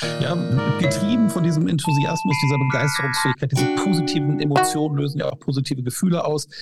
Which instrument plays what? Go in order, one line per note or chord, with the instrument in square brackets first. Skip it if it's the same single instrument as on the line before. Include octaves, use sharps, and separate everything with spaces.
[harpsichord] A#2 D#3
[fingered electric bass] G#2 [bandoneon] A#4 D5
[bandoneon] E4 [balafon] C#5
[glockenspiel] A5 E7
B5 C7 D7 D#7
D6 F6 F#6 B6 C#7
D6 G#6 A#6 B6
A5 C6 D6 F6 G#6 A#6
[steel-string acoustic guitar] D4 F#4 G5
[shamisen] D#3 F#4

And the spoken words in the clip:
Ja, getrieben von diesem Enthusiasmus, dieser Begeisterungsfähigkeit, diese positiven Emotionen lösen ja auch positive Gefühle aus.